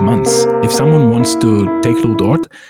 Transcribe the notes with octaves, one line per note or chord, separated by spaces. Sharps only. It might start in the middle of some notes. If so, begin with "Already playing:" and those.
Already playing: C3
A#3
A#3
E4
E4
E4